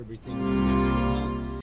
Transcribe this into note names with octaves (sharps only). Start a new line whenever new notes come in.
C2 C3 G3 A#3 F4